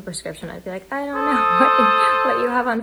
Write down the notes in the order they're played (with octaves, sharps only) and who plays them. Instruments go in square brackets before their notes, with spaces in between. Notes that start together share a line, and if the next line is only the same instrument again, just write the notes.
[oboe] A4 [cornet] C5 [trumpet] D#6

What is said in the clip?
prescription, I'd be like, I don't know what what you have on